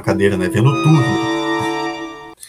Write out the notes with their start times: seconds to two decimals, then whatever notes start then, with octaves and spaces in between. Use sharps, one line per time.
0.05 E4
0.67 D#2 D#6
0.94 D3 A#5 D6